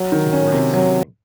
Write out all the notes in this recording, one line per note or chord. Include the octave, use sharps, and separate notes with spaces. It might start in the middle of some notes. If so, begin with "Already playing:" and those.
Already playing: F#3
D#3
C#4
C3
F#3